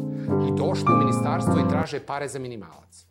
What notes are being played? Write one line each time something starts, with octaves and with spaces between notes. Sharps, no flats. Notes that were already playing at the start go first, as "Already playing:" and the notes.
Already playing: D3 G#3 C4
G2 D3 G3
A#2 G#3 C4 D6
G2 F3 C4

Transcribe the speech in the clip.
i došli u ministarstvo i traže pare za minimalac.